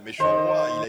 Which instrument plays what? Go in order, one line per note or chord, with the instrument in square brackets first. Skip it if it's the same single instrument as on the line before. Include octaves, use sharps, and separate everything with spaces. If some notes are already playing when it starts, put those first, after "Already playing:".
[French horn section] D#3 D#5 [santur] C5